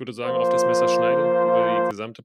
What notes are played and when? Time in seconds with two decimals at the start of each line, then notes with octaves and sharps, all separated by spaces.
0.24 F3 A#3 F4 C5